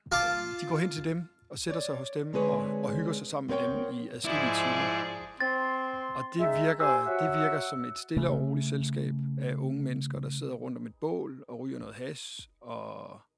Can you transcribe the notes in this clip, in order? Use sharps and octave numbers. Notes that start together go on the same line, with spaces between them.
F4 F5 A5 D6
C#5 D5
D3 G#3 C4 G#4 B4 C#5
B3 C4 A#4 C#5 G5
G#2 F3 E4 G#4 D5
C4 C6 A6
G#3 D#4 E5
G4 C5 G#5 E6
F#3 E5 F#5
C#3 A3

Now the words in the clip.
øh de går hen til dem og sætter sig hos dem og, og hygger sig sammen med dem i adskillige timer. Og det virker, det virker som et stille og roligt selskab af unge mennesker, der sidder rundt om et bål og ryger noget has og